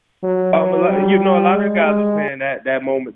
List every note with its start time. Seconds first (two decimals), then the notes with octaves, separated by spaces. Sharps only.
0.23 F#3
0.56 F#3
0.88 G3
1.53 G#3
1.85 G#3